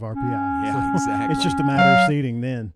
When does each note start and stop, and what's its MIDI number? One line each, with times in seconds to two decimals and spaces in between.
0.15 1.75 61
1.78 2.07 54
1.78 2.06 77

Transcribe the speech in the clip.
RPI. Yeah, So exactly. It's just a matter of seeding then.